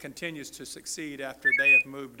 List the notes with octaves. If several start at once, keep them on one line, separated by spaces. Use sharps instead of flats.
A6
C#7
G#6
D#7